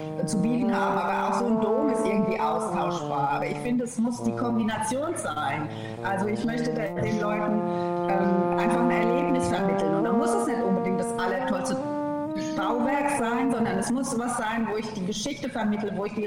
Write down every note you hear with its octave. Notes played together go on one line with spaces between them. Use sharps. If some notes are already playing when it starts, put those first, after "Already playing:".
Already playing: D#3
G3
G3
A3
A3
F3
D3
D3
A#2
A2
A#2
D#3
F3
G3
A#3
A#3
C4
D4
D#4
D4
A#3